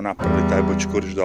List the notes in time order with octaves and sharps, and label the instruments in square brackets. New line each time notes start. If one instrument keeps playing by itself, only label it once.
[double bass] E2 G3